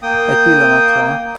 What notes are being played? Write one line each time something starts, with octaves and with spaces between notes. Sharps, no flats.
A#3 G5 D#6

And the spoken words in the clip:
egy pillanatra,